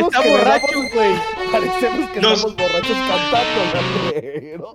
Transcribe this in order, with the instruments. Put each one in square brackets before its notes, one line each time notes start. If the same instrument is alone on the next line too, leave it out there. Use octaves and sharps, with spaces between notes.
[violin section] D#5
C7
A4
F#4
[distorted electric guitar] A4
C4
D4
D#4 A4
C3 F#3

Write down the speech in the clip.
está le borracho, güey. Parecemos que Nos- estamos borrachos cantándola, pero.